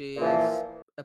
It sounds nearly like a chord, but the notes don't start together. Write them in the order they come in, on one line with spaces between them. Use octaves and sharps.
A#2 E3 F3